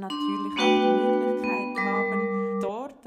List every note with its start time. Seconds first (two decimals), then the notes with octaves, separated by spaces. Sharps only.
0.10 D4 C6
0.56 A3 B3 D4 F#4 B4 G5
1.44 B3
1.75 G3 A#4 D6